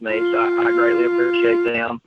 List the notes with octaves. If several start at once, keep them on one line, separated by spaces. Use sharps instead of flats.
F4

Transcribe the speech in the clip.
me. So I, I greatly appreciate them.